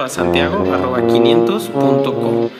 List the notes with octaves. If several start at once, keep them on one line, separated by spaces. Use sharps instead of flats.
F2
F#2
A#2
C#3
A#2